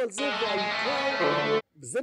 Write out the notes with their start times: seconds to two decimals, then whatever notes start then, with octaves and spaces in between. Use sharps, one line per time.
0.19 G#3
0.32 A3
0.44 G#3
0.57 G#3
0.71 A3
0.85 B3
0.97 C#4
1.11 A3
1.20 F3
1.24 D3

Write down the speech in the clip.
על זה, והעיקר, זה